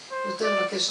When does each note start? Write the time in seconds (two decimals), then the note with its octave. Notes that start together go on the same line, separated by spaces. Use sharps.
0.11 C5
0.43 D5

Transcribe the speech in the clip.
יותר לבקש